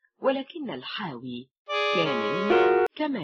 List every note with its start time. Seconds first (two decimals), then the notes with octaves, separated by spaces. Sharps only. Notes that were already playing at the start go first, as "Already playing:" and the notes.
1.69 G#4 D5
2.05 G#3 C#4
2.50 F4 F#4 G#4 A#4